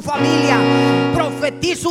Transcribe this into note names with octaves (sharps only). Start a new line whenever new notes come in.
B2 C#4 A#4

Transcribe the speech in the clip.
familia. Profetizo